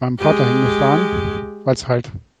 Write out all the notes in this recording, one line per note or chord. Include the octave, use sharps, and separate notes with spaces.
G#3 G4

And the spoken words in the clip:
meinem Vater hingefahren, weil es halt